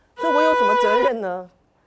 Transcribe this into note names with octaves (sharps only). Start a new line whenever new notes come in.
B4